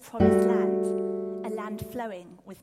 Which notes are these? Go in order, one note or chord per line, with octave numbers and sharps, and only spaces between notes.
G3 A3 F#4